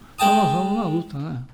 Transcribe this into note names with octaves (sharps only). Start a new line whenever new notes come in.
G#3 G5 A5 D#6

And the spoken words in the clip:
Mas nós vamos na luta, né?